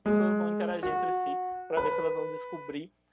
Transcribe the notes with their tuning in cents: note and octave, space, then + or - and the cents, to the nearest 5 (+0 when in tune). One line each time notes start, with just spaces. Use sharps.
G#3 +10
F#4 -20
B4 +5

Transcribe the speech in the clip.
pessoas vão interagir entre si, para ver se elas vão descobrir